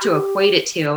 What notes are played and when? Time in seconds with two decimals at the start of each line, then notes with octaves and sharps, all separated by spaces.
0.03 G4